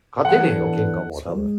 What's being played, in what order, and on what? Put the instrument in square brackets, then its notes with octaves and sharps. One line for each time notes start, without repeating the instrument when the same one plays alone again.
[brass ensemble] E3 B3 D4 A4 [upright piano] F#5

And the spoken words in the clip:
勝てねえよ、喧嘩も多そ分。